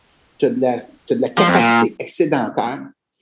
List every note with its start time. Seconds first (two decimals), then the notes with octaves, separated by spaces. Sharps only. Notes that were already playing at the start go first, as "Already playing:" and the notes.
1.38 F3
1.48 F2
1.59 A#2